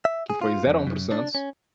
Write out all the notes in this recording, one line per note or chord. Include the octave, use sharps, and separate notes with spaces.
E5
G#4
F4
F2
F#2
D4
C#4